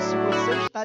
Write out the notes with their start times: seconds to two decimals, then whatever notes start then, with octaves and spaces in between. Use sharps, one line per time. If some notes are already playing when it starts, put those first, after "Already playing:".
Already playing: A2 F#3 D4 E4
0.32 E4 F#4
0.51 F#4 G#4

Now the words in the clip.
se você está